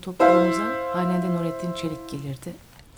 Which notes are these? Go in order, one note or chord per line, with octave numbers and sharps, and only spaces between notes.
E4 C5 E5 F5